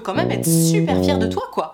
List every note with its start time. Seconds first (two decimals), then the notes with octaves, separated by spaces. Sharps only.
0.15 B1
0.46 E3
0.88 F#2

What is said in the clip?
quand même être super fier de toi, quoi.